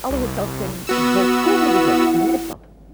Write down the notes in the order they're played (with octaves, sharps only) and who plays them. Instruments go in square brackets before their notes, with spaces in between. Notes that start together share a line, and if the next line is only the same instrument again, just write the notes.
[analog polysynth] C2
B3 F#4 E6
[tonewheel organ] E4 F#5